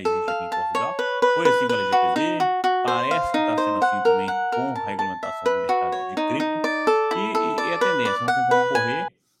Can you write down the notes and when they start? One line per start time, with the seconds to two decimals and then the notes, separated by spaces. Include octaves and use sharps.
0.05 A4
0.28 F5
0.52 A5
0.75 C#5
0.99 B4
1.22 B4
1.45 B4
1.69 B4
1.92 F#4
2.16 D#4
2.40 F#4
2.64 F#4
2.88 C5
3.11 F5
3.34 D#4
3.58 C5
3.82 F#5
4.05 A#4
4.28 F#5
4.52 A#4
4.76 A5
4.99 A5
5.23 E5
5.46 B4
5.69 F#4
5.92 C#5
6.17 D#4
6.40 D#4
6.64 D5
6.87 A4
7.11 E4
7.35 A4
7.58 D5
7.81 B4
8.05 D5
8.28 F#5
8.51 B4
8.75 G#5